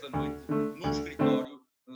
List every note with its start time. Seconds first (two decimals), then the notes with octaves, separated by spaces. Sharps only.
0.14 D2
0.49 D3 A3
0.84 D2
1.19 D3 A3 C4